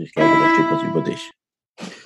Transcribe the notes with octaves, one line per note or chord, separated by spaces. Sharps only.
E4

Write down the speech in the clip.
Ich glaube, da steht was über dich.